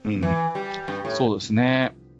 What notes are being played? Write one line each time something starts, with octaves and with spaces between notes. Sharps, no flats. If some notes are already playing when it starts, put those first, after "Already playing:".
E3
G3
G2
A2